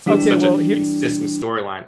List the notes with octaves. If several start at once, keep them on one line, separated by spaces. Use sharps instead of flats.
E3 G3 D4 G4